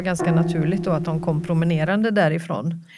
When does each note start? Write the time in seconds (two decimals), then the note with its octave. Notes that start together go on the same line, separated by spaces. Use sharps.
0.19 E3 F3 D#4 F4 F#4